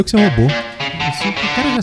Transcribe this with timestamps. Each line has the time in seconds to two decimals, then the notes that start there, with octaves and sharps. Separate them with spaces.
0.18 A#2
0.49 A#2
0.80 C#3
1.00 D3
1.21 E3
1.37 C#3
1.42 D3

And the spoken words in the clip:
o que você roubou. O cara já